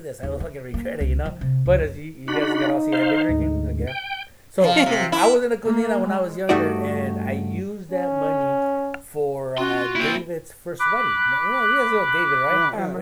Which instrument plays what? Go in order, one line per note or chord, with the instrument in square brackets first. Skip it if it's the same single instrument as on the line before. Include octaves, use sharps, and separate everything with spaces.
[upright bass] D#2
E3
A#3
C#2
F3
C3
C#2
F#1
[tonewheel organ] D4 F#4 B5 [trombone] D#4
[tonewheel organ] C5 F5
D2 G#2
G5
[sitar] F3
C3
E4
[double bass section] A#3
G#3
[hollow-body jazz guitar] G2 A3 D#4 F#4 D5
[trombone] C#4
[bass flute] C#4 [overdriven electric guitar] F4 C6 [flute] F#4
[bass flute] A#3 [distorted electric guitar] C4 E4
[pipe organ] B5 D6 F#6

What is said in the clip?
this. I was fucking regret it, you know. But as you, you guys got all see, I've been drinking again. So I was in a cundina when I was younger, and I used that money for uh, David's first wedding. You know, you guys know David, right? Yeah, I remember.